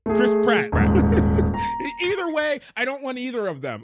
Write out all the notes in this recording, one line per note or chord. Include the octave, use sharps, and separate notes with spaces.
A3 G#4
D#1 G#2
A#5